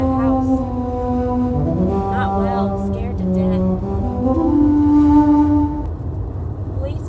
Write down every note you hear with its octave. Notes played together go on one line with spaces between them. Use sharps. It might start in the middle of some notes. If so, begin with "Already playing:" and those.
Already playing: C4
C4
B3
D3
E3
F#3
G3
F#3
G3
B3
C4
E4
D4